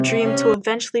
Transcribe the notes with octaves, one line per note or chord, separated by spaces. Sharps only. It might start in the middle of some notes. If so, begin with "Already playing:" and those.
Already playing: C3
C4
C#4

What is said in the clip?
dream to eventually